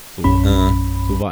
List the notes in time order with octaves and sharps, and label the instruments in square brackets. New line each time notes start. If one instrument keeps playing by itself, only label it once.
[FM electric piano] A#1 F#2 C#4 B5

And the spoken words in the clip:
So. äh, So war